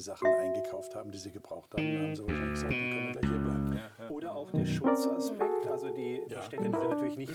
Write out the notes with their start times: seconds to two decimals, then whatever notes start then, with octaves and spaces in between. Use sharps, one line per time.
0.22 F#4 E5
1.77 D#3
2.28 D2
2.70 B2
3.23 C#2
4.54 F#2 B2 D#3
4.84 C4 C#4 A#4 D5
5.41 F#4 G#4 A4
6.58 A#2 G3 A4
6.73 E4 A#4 B4
6.92 D4